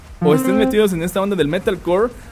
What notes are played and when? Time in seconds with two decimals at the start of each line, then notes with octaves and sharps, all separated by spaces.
0.21 F3
0.33 C4
0.44 C4